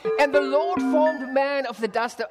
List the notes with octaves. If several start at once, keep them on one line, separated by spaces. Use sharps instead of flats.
A4
G4
C4
A6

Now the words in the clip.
And the Lord formed man of the dust of.